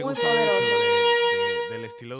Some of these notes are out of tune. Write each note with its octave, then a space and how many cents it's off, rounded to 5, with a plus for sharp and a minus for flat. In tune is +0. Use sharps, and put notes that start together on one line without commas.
A#4 +30